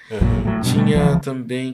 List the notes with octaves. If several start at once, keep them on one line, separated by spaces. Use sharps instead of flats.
A1 F#2 A#2 F#3
A2 F#3
G2 B2
B2 G3 A3
D1 C#2 E3 F3